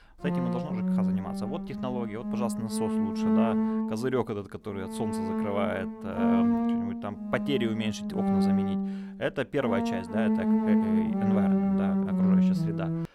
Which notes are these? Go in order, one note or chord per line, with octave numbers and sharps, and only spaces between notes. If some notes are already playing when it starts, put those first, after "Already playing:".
F3
F#3
G3
G#3
G#3
A3
A3
A3
A#3
G#3
G3
A#3
A3
G3
F#3
E3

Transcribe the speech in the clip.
С этим и должно ЖКХ заниматься. Вот технология, вот, пожалуйста, насос лучше, да, козырек этот, который от солнца закрывает, э, что-нибудь там потери уменьшить, окна заменить. Это первая часть, да, это environment, да, окружающая среда.